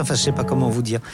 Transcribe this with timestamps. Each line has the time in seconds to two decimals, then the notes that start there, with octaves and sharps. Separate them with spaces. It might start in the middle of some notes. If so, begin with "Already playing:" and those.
Already playing: F#1
0.21 F#2 D3 A3